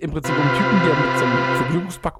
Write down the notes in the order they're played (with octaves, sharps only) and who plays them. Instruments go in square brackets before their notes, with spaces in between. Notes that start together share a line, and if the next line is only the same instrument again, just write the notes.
[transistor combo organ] C3 F4 B4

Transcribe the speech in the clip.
im Prinzip um einen Typen, der mit so einem Vergnügungspark